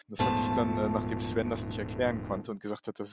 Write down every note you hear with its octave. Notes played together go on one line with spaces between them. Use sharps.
D#1 G#2 F3 A3 B3 A5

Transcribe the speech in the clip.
Das hat sich dann, äh, nachdem Sven das nicht erklären konnte und gesagt hat, das